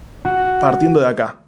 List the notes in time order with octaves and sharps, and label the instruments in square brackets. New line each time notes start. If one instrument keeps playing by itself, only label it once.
[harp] F#4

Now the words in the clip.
partiendo de acá.